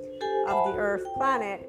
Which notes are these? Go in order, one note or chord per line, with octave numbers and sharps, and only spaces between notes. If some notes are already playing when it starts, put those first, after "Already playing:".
G4 A4 C5 G#5
C5 E5 F#5 G#5 A5 B5
F#4
G5